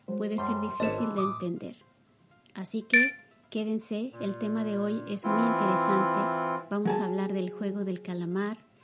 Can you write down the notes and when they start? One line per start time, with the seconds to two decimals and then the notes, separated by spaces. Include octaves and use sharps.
0.08 F#3 G#3 C5
0.38 F#2 G3 C6
0.80 G#1 C#4 B4 C#5 D#5 A5 E7
0.98 E3
1.18 A2 D6 D#6
2.94 A6 D7
4.12 A#2
5.23 E3 C4 E4 F4
6.85 F#3 G#4 A5